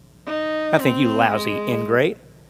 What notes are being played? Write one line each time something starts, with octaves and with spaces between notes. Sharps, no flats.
D#4
C4
G#3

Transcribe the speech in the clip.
I think you lousy ingrate.